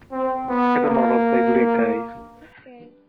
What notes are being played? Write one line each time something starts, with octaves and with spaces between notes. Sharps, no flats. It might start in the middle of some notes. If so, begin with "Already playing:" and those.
C4
B3
A#3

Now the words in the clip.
kita mau role play dulu ya guys Oke.